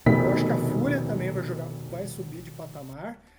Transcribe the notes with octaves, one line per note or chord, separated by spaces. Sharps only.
F1 D2 B2 D#3 B6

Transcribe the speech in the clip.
Eu acho que a Fúria também vai jogar, vai subir de patamar.